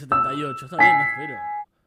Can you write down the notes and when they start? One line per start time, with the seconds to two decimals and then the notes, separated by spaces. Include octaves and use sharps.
0.12 E6
0.79 G#5 B6 C7